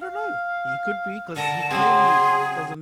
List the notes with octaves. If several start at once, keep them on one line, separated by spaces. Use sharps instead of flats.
F5
D3 A#4 A5 A#5
C#3 F#3 C4 G#4 C6